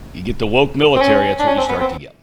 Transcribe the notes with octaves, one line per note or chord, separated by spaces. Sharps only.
C4
C#4
D4
C#4
C4
B3
C4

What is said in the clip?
you get the woke military, that's what you start to get.